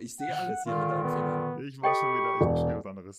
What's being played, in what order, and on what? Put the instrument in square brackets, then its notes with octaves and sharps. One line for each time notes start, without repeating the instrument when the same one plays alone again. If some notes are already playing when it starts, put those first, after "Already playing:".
[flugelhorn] F#5
[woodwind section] A#2 D3 D#3 [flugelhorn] F4
[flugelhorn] B3
[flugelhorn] G4 [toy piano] A4 D#5 G5 [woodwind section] B5 C#6
[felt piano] E1